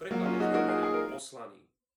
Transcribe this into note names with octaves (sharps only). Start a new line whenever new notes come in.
F#3 A#3
C#4 F4
D#4 F#4
F#4 A#4
F4 G#4
G#4
A#4